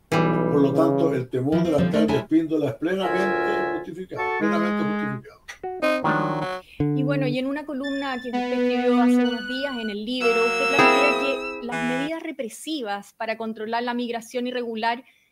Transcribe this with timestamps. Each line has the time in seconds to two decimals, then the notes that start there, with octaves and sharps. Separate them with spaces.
0.12 B1 E3 G3
0.72 C#3
1.52 E3 F3
1.65 C4
1.78 D3 F3 G3 C4
1.93 A3 A#4 C5
2.08 G#3 E4 C#5 G#5 A5
3.04 D2 F#3 F4 A#4 E5 G#5
4.18 F#4 A4 A5 C#6
4.41 G#3
5.64 F#4
5.83 C4 D#4
6.04 D#3 F3 F#3 D4
6.41 F#3
6.80 D3
7.83 A6
8.33 B3
9.24 F#6
10.21 F#3 A#3 E6
10.79 C4 E4 G#4
11.71 E3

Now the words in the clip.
Por lo tanto, el temor del alcalde Espíndola es plenamente justificado, plenamente justificado. Y bueno, y en una columna que usted escribió hace unos días en el Libro, usted plantea que las medidas represivas para controlar la migración irregular